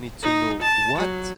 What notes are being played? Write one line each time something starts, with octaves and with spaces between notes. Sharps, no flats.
D#4
A5
F#3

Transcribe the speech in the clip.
need to know what